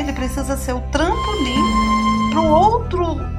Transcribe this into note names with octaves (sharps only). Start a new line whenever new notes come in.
C6
A3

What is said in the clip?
ele precisa ser o trampolim para o outro